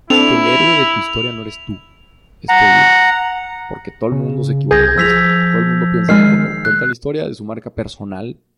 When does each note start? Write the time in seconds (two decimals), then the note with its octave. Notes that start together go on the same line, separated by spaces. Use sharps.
0.10 C4 D4 E4 A4 F7
2.49 F#5 A#5
4.12 C#3
4.71 C2 G#4 G6 G#6 A#6
4.98 F3 E6 B6 F7
6.09 D#3 G#3 F6 C7
6.65 F#6